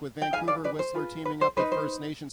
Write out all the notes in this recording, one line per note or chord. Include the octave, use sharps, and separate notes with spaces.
G5
D#4 G#4 B4 F5 G#5
D5 F5
B4 D5
C5
F4 G#4 B4
B4
C5
D#4 B4 C5
C5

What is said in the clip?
with Vancouver Whistler teaming up with First Nations?